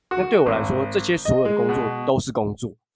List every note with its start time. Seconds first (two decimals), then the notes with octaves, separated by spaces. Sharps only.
0.11 F#4
0.46 G#1
1.25 D#5
1.45 G#3
1.69 B2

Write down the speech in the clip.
那对我来说，这些所有的工作都是工作。